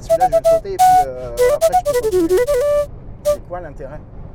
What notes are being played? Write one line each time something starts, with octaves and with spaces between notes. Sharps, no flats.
E5
F#5
E5
E5
F#5
B4
D5
E5
F#5
D5
B4
A4
F#4
E4
F#4
B4
D5
B4
D5
D5